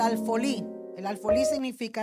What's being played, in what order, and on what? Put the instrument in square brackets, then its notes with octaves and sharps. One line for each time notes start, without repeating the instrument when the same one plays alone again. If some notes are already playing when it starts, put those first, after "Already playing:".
Already playing: [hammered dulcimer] F#2 A2 F#3 A3 D#4
F#3 C4 G4 A#4
[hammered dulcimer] G3 D4 G4 A#4 [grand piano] D#5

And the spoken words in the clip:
alfolí. El alfolí significa